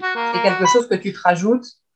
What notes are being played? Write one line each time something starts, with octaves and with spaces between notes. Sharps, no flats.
F#4
A#3
A#3
F#4
B5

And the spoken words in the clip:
C'est quelque chose que tu te rajoutes